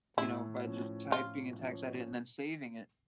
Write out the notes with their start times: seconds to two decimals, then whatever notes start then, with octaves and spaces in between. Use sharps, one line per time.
0.17 A2 E4
0.64 F3 C#4
1.12 A2 F4
1.59 F3 C#4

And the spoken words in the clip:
you know by just typing in text edit and then saving it